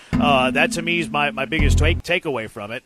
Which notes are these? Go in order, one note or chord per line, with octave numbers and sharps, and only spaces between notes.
A3 B3
E1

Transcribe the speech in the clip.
Uh, that to me is my, my biggest take, takeaway from it.